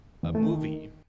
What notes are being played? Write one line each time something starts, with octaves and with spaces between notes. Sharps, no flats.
E2
A3
D#3